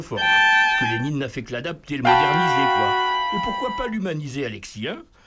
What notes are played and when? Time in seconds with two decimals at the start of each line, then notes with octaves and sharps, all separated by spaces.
0.20 G5 A5
2.05 F#4 F5 G5 A5 B5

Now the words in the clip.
forme. Que Lénine n'a fait que l'adapter, le moderniser, quoi. Et pourquoi pas l'humaniser, Alexis, hein